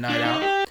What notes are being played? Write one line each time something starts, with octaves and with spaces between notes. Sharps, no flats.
D4
D#4
G4